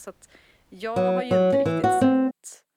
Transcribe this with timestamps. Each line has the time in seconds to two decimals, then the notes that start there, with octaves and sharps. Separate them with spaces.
0.96 F#3
1.31 F#3
1.52 C#4
1.66 E3
1.84 F#4
2.01 C4